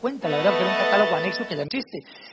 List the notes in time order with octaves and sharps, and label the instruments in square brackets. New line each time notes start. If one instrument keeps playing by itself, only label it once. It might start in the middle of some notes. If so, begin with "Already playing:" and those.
[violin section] A3 B3 B4 D#5 A6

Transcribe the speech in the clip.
cuenta, la verdad, porque era un catálogo anexo que ya existe.